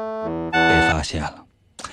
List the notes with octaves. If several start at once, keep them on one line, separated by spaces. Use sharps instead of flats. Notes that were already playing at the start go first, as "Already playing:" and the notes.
Already playing: A3
E2
E2 F#5 A5